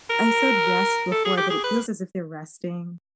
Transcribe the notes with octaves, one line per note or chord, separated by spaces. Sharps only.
A#4
A4
G#4
G4
G#4
B4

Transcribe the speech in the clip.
I said rest before, but it feels as if they're resting,